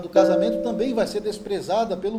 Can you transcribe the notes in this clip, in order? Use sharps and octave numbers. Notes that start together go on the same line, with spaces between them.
E4 C5 D5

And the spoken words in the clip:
do casamento também vai ser desprezada pelo